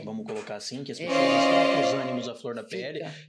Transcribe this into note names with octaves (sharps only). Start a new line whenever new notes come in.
C#4 F4 C5 D5 D#5 F5